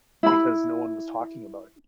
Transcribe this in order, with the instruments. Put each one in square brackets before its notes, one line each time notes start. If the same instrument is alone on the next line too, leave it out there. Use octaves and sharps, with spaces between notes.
[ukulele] E4 B5